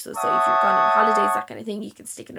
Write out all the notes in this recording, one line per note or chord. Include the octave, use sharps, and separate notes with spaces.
C#5 E5 F#5 A5 C#6 D#6